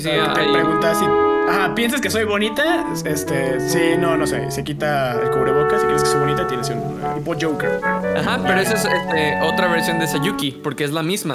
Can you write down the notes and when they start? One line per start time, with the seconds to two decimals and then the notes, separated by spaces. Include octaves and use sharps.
0.14 G#3 E4 G#4
0.35 G#3
0.55 G#3
0.76 G#3
0.96 F#2
1.18 D4
1.38 D4
1.59 G#3
1.80 D4
2.00 F#2
2.21 G#3
2.42 D4
2.63 D4 E4
2.83 E3 E4
3.04 F#2 D4 F#4
3.25 E3 E4
3.46 C#3 D4 F#4
3.66 E3
3.87 C#3
4.08 C#2
4.29 C#3
4.49 C#2
4.71 C#2
4.91 C#3
5.11 C#3 F#4 A4
5.32 C#2
5.53 C#2
5.74 C#2
5.95 C#3
6.16 C#2
6.36 C#3
6.57 C#3
6.78 D3
6.98 D3
7.19 D3
7.40 F#3
7.60 F#3 G#4 B4
7.81 F#3 A4 C#5
8.02 F#2 B4 D5
8.23 F#3
8.43 D3 D5 F#5
8.64 F#3 E5 G#5
8.85 F#3 G#5 B5
9.06 F#2 F#5 A5
9.27 F#3
9.48 A3
9.68 F#3
9.89 D3
10.10 C#4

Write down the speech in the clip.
sea, que te preguntas si. Ajá, ¿piensas que soy bonita? Este, sí, no, no sé. Se quita el cubrebocas. Si crees que soy bonita, tienes un eh, tipo Joker, pero. Ajá, pero eso es este, otra versión de Sayuki, porque es la misma.